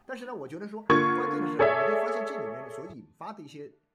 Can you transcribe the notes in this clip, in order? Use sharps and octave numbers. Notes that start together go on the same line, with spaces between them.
D3 A#3 F4 C#6 G#6
G#4 A4 C#5 D5 E5